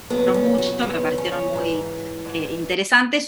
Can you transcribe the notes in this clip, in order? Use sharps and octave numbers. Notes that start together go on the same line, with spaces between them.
E2 C#3 F#3 B3
C#4
F#4
E2 C#3 F#3 B3
C#4
G#2 E3
G#2 E3